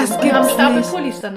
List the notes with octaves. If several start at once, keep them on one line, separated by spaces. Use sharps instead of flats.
F3 F5
D#5
C#5
C5 D#5
A#3 C#4
F3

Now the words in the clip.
Das und haben gibt's Stapel nicht. Pullis dann